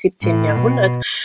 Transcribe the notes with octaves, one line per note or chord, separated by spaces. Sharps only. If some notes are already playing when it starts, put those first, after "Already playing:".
A2
B2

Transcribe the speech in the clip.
17. Jahrhunderts,